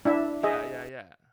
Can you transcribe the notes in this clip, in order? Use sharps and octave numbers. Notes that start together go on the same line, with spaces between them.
D4 E4 E5
G#4 D#5 E5